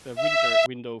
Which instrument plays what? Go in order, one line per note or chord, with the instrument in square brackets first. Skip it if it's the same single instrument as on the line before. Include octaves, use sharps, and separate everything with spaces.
[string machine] E5